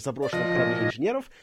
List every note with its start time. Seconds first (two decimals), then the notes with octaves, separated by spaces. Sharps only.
0.22 D5
0.32 F3 D#5
0.56 A#2